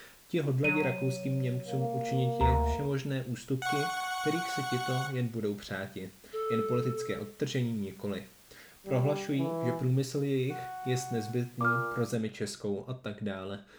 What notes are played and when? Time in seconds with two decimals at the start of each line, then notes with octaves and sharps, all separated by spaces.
0.64 F#3 D#7
1.68 A#3
2.41 D2 A#5
3.62 F#5 C#6
6.33 A4
8.86 G3
9.38 E3
10.50 F#4
11.61 A#2 D6 F6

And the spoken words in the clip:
Ti hodlají rakouským Němcům učinit všemožné ústupky, kterých se tito jen budou přáti, jen politické odtržení nikoli. Prohlašují, že průmysl jejich je nezbytný pro zemi českou a tak dále.